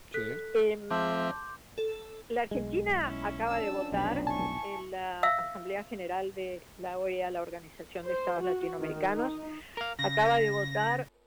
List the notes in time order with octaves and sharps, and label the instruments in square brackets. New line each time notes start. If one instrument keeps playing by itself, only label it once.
[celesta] A4 F#6 B6
[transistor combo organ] F3 C4 [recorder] E5 [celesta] A5 [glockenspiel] C6 D6 G6
[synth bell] A4
[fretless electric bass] B1 G#3
[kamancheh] C#4 E4
[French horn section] F2 C#4 D4 [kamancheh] A5 E6
[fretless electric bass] F1 B1 [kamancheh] C4 B4
[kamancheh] E4 C#6 [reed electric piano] G#5 A5
[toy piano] E5 F5 E6
[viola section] C5
F#4
D#3
D#4
[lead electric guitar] A#4 F5
[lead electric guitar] C#3 [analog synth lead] A#6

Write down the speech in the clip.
Sí. La Argentina acaba de votar en la Asamblea General de la OEA, la Organización de Estados Latinoamericanos, acaba de votar